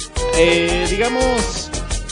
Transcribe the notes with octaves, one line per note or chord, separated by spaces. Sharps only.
B4
G#4
G#4
A#4